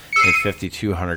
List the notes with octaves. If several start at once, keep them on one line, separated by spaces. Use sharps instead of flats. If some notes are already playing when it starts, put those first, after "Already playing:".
E6 C7 C#7 D#7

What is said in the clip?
and 5,200.